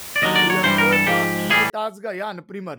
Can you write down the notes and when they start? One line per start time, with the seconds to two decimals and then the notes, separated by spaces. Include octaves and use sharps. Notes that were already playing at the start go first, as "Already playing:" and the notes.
0.16 D5
0.22 D#2 D3 F#3 D#5
0.36 D5
0.50 C#5
0.64 G2 E3 G3 C5
0.78 A#4
0.92 A4
1.06 G#2 F3 G#3 G4
1.50 A2 E3 G3 G#4